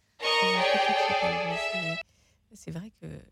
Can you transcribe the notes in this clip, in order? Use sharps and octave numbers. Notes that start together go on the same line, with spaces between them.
A#4 D#5 A#5 C#6
G4 G#4 C#5 D5 G5
G#4 A4 D5
E5